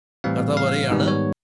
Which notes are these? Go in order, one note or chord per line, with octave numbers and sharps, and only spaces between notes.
A2 E3 G3 C4 F5
F5
G#2 D#3 G3 B3
C#5